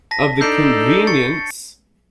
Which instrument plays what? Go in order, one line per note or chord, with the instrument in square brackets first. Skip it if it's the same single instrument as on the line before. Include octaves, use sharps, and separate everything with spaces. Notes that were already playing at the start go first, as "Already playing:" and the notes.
[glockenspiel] A5 A#6 B6
[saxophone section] D4 D#4 A4 [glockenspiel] G6 C7 D7
[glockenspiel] C#6 A6 C#7